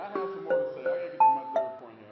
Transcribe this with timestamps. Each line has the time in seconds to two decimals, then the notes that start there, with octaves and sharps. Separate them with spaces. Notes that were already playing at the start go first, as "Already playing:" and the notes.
0.15 G4
0.50 C5
0.86 C5
1.20 A5
1.56 E5